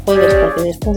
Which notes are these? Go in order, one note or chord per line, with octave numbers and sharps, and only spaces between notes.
C#4 G4 G#4 D5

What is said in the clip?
jueves, porque después